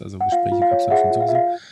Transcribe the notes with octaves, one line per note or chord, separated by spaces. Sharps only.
F#5
F4 F5
F4
F5
C#5
G#4 E5 F#5
F4
F5
F4 E5
F5